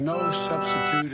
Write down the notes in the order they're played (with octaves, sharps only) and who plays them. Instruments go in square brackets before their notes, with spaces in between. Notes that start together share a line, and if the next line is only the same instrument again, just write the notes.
[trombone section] B2 G3 [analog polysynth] E6
[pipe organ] E5 F#5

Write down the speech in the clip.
no substitute,